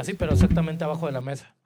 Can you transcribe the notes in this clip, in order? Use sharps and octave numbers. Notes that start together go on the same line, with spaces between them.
F2
F#2
F#3
E3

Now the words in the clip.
así, pero exactamente abajo de la mesa.